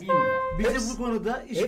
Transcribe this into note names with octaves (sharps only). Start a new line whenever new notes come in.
C5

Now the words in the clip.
değil mi yani? Bize Hepsi- bu konuda